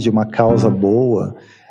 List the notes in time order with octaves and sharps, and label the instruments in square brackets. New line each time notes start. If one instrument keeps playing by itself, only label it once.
[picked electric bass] B2 G3 C4